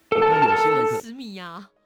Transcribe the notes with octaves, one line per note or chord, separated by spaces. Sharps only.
A4
A5
A#4
A5
A4